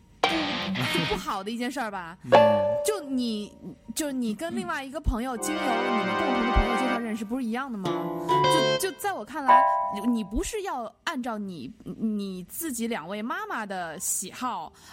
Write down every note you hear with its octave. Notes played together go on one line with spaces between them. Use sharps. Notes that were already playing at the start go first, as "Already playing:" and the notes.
G2 F3 G5
F2 D#4
C#5 D5 G#5 A5
G3 D#4 F4 G4 C5 F#5
E3 F3 D4
D3 F#4 F5 B5
C5
A3
D5 E5 F5 G5 B5 C6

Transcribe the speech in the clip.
不就不好的一件事儿吧？嗯，就你就你跟另外一个朋友经由你们共同的朋友介绍认识，不是一样的吗？就就在我看来，你不是要按照你你自己两位妈妈的喜好，